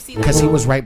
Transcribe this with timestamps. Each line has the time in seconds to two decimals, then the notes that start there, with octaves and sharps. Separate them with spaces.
0.16 A2 A4
0.32 D#2 D#3
0.37 A4